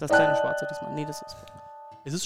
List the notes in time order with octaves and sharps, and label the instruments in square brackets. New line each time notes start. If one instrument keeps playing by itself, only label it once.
[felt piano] D5 D#5 G5 A5 F#6